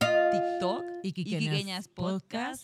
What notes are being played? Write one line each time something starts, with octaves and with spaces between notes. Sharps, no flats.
F4 D#5